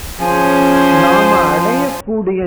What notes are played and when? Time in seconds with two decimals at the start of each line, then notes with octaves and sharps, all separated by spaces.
0.19 F3 C#4 G#4 C5 G#5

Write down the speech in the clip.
நாம அடையக்கூடிய